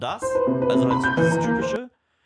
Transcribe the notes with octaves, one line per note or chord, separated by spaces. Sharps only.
C5
B4
C3
B4
C3
B5
G6
E3
A#5
A#3
C5